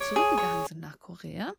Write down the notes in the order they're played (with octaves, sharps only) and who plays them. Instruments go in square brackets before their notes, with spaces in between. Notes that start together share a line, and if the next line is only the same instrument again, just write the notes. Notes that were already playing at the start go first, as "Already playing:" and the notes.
Already playing: [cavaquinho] C#5 D6
G#4
C#5